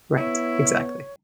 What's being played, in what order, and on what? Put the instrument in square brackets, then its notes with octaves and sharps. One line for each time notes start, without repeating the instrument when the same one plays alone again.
[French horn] B3 [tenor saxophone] E4 [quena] C#5